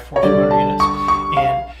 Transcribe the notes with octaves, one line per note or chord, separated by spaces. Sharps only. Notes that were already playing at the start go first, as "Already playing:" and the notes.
C#5
D3 G3 D5
A5
C#6
C#6
F5